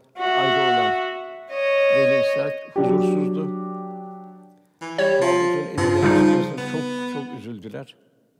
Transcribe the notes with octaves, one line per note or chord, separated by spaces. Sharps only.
F#4 E5
C#5 D#5
F#3 D4 G4
E3
G3 C#5
F3
G2 F3
C#3 G3 D#4
B3